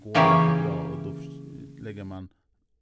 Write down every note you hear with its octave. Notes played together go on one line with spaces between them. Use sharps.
C#3 E3 A#3 C#4 G4 G#4